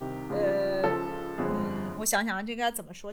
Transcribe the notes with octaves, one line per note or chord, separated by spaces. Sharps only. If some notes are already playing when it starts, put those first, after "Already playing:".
Already playing: C2 C3 D#3 G4
C#2 C#3 F3
C#2 C#3 F3 A4
G1 F2 D3 F3 G#4